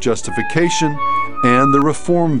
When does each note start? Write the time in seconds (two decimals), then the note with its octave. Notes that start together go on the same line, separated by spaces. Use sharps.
0.28 G#5
0.63 A5
0.97 C#6
1.33 D#6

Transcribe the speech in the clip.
justification and the Reform